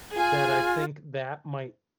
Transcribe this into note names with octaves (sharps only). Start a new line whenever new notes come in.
F4 G#4 G#5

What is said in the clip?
that I think that might